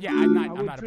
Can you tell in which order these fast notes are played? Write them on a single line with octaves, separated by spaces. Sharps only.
D4 F#4 A3 F4